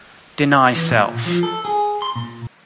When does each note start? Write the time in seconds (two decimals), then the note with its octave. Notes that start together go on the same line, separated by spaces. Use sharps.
0.75 E3
0.91 A#2
1.26 F3
1.43 A4
1.65 G#4
2.02 C6
2.16 A#2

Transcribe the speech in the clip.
deny self.